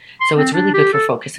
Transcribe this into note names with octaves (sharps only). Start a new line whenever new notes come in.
C6
C4
D4
G4
A4